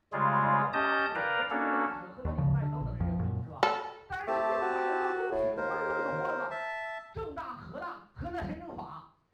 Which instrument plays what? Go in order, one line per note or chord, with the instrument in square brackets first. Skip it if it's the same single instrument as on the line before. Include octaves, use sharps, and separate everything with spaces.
[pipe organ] C#3 G3 G#3 F4 G#4
C#4 G4 D#5 A5 D#6 G6
A#4 B4 D5 F5 G5 A#5
A#3 C#4 D4 F#4 A4
[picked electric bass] D#2
G#1 D2 C#3 F3
D3
A#1
A#1 F2 F3
F#2 A#2
[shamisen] A4
[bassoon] A3 [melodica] C4 G4 A5
[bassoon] F#4
A2
[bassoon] D#2 [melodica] A#4 C5
[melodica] E5 A5